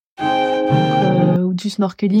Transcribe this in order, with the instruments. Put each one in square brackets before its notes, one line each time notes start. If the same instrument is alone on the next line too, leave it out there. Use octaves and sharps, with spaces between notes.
[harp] G#3 C4 D#4 G#4 [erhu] G5
[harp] C3 D#3 G3 A#3 [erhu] G5
[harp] G3 B3 D#4 G#4